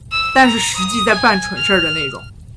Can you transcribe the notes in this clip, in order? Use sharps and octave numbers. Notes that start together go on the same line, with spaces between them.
E6
A#5
D#6
G#5
F6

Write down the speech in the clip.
但是实际在办蠢事儿的那种，